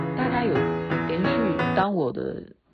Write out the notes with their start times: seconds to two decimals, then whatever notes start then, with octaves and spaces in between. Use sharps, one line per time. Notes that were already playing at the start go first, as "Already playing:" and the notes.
Already playing: C#2 C#3 E3 G#4
0.21 C#2 C#3 E3
0.55 E2 E3 G#4
0.90 E2 E3
1.24 E2 E3 C#4
1.59 E3 B3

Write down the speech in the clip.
大家有连续当我的。